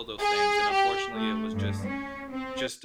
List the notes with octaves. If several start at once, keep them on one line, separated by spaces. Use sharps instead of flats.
G#4
G4
A3
G2
C#4
C4